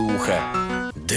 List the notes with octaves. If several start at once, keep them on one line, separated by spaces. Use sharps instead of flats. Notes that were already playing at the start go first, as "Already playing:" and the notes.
Already playing: G#5
B3
B1
B2
F#3 E6
B3 F#6